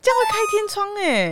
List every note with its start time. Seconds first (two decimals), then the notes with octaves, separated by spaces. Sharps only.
0.09 A#5
0.20 A5
0.32 D#6